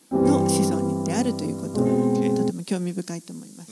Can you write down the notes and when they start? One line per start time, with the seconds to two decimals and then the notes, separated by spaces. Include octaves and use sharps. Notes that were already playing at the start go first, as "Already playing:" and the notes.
0.11 G2 E3 G3 C4
1.74 B2 G#3 C4